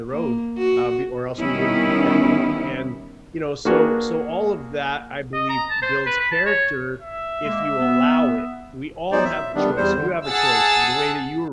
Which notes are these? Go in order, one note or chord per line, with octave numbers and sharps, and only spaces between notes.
A#3
F#4
D#3 G3 B3 C#4 D#4 E4
A#3 D4 F#4 G#4 A#4 B4
D#5
A#5
A5
C5
B4
B5
A5
C#5
E5
G#3 A#3
B3
F#3 B3 D#4 C5 D5
E5
D#3 G3 B3 D4
E2 G3 C5
D3
G#4 F#5 A5 E6 A6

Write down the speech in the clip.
the road, uh, or else we wouldn't eat that day. And you know so so all of that i believe builds character if you allow it we all have a choice. You have a choice. The way that you were